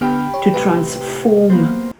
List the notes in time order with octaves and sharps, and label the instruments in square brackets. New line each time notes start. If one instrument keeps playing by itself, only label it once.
[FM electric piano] D3 B3 F6 [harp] G4 G5 B5
[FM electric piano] C#5
[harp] A2 C3 [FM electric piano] G4 B4
[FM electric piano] F#3 [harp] A#3 B3 C5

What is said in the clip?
to transform